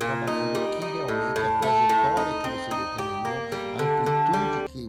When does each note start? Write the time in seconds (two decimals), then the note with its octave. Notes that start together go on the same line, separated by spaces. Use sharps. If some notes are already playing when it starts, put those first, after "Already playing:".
0.01 A#2
0.27 D#4
0.55 G3
0.82 D#4
1.08 A2
1.36 A2
1.62 A3
1.89 A2
2.17 D#4
2.44 C4
2.71 D#4
2.98 G4
3.25 A#3
3.52 G3
3.79 D3
4.06 D3
4.33 G3